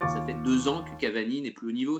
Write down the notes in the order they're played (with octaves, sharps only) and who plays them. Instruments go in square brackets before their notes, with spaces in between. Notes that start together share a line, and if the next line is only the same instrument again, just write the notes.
[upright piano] D#2 F4 C#6 D6 A6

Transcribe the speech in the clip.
Ça fait deux ans que Cavani n'est plus au niveau.